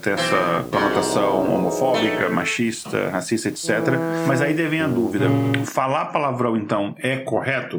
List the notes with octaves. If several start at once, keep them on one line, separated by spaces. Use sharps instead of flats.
B1 E3 C4
C2 G#2 F3 D#4 F#4
E3 F#3 D#4
A#1 A3
E3
F#2
F#2 A#2 C#3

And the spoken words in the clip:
tem essa conotação homofóbica, machista, racista, etc. Mas aí vem a dúvida: falar palavrão, então, é correto?